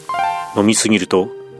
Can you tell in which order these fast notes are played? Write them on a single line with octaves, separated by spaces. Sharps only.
C6 F5 G5 A5